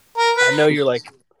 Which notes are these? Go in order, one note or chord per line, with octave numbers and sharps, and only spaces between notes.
A#4
B4